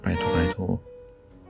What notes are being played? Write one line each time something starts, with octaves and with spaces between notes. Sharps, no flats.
F#3 A#3 D4 A#4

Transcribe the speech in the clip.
拜托拜托。